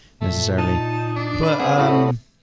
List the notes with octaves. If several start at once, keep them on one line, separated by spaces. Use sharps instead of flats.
A#2 A3
D#4 A5
D4
B4
B3 C4 D4 G#4 C5
A2 A3 B3 F#4 A4